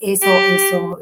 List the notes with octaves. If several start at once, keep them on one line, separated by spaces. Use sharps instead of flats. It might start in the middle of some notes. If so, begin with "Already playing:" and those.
G4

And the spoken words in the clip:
eso, eso,